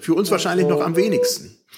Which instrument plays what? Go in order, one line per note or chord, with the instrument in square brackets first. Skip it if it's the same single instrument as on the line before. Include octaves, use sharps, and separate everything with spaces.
[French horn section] E3
D3
B4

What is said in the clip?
für uns wahrscheinlich noch am wenigsten.